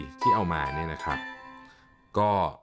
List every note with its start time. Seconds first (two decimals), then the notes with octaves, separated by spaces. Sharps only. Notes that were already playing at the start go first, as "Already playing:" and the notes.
Already playing: C4
0.21 E4 B5
0.65 E4 G5
0.99 B5
1.10 C4 A5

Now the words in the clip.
ที่เอามาเนี่ยนะครับก็